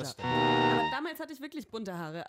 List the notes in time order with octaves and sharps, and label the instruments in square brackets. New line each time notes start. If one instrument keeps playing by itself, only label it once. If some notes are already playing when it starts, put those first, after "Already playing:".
[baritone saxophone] D#2 [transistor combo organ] B2 [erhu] A#5